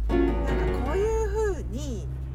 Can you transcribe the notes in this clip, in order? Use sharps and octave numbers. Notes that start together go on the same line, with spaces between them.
F#3 A3 C#4 F4
E2
C3 D#3 F#3 A3
F#2
D#3